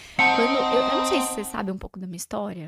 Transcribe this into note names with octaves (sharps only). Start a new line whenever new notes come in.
C4 D#4 F#5 A5 C#7